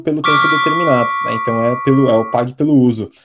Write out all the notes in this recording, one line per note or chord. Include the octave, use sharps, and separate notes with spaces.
C#6 D6 F6 B6 D7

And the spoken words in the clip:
pelo tempo determinado. Né? Então, é, pelo, é o pague pelo uso.